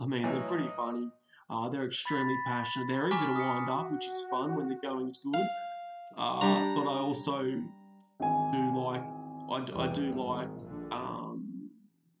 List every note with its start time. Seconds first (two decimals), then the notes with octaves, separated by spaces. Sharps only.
0.24 A2 E3 F#3 D#5
2.05 B5 A6 B6
3.11 G#5 A#5 C#6 D6 F6 B6
3.36 D#6 B6 C#7
3.73 F#4
5.34 F5
6.41 G3 D4 A#5
8.20 G#1 E2 G#5
9.68 E2 G#2 G3
10.19 G#1
10.61 A#1 D3